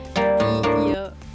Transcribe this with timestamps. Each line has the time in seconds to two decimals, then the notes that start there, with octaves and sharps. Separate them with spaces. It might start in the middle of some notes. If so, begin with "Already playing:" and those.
Already playing: C4
0.16 G3 A#3
0.40 A2
0.63 A2 A#3 D4